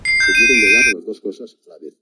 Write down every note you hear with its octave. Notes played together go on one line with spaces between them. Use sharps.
C7
G6
D#7
D7
D#7
D7